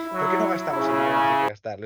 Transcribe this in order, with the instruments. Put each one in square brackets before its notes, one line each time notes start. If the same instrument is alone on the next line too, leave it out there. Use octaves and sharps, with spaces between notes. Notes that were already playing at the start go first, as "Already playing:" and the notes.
Already playing: [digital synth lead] E4
[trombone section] F#3
[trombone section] C#3 [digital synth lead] E4